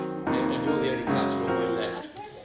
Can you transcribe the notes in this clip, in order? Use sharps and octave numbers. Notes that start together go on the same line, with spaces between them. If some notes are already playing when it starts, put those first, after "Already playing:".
Already playing: D#3 F#3 C4
F2 C3 D#3 A#3 D#4
A#3 D#4 A#4
F#2 C#3 G#3
F3 C4 F#4 A#4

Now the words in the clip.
and, and you're the only councillor on my left.